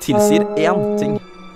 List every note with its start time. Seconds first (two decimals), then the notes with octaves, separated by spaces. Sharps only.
0.12 G#3
0.44 G#3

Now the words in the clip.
tilsier én ting.